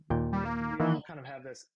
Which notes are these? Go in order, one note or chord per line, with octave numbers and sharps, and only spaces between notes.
D#2 A#2 G5
G3
A#3
D#3 E3 A#3 E4